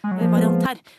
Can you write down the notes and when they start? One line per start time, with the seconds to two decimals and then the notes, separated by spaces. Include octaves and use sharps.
0.04 G#3
0.11 F#3
0.21 F3 A#3
0.37 G#3 B3